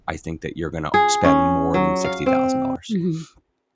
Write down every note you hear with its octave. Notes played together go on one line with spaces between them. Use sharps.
G#4
C#4
F#3
F5
C4